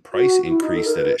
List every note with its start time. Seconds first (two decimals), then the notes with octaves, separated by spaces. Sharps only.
0.13 F#4
0.47 E4
0.62 D#4
0.75 A4
0.85 A#4
0.96 B4